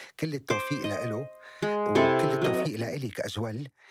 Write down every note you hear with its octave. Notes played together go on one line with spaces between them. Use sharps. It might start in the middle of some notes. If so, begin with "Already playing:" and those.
C5 D6
D#5
G#3
C3 C4 E4 A4
F#3 D#5